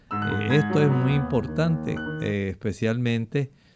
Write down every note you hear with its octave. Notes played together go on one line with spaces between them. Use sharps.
G#2 E6
F#6
G#2
G#2 G#6
F#3
B3
D#2
D#2
D#3
D#2
D#3
F#6
D#3